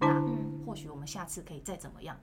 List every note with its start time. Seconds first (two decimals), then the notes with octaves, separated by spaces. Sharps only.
0.01 D3 D4 E4 C5 A5 A#5